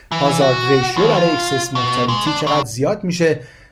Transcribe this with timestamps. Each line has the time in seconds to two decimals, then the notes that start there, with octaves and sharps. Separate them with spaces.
0.12 E3
0.42 F#4
0.96 D#2
1.17 F4
1.75 B2
2.08 G#3
2.27 D4
2.47 C#3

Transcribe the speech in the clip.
hazard ratio برای excess mortality چقدر زیاد میشه؟